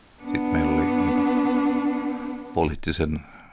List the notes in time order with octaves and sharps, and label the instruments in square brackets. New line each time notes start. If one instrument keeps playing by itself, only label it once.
[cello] B3 D4